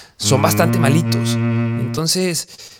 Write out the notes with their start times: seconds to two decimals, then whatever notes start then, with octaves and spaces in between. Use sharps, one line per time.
0.23 G#2
0.63 A#2
1.04 A#2